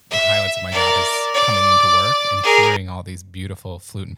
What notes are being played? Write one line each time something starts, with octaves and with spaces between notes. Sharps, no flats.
E5
A#4 D5
D5
G#4 A#4